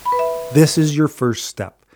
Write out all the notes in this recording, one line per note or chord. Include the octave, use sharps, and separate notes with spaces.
B5
B4
E5